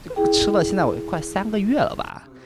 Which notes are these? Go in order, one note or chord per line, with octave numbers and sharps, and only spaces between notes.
E4 G#4 G5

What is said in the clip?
吃了，现在我快三个月了吧。